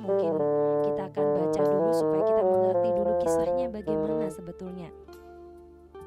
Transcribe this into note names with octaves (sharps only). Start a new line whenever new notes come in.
G3
E3
D#3
D3
D3
D#3
D3
E3
D#3
A3
F#3
F3
F3
E3
F3
D#3
D#3